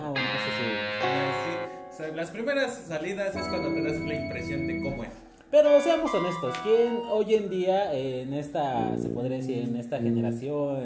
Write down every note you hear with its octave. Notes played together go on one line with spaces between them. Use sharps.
G#4 C5
C4 C#4 F#4
E2 G2 E4 C#7
C#5 F#5 B5 D6
B5 C6 D6
E4 F#5
A#5
A#1
C3
A#2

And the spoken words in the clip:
Ah, bueno, eso sí, güey. O sea, sí, o sea, las primeras salidas es cuando te das la impresión de cómo es. Pero seamos honestos, ¿quién hoy en día, en esta, se podría decir, en esta generación,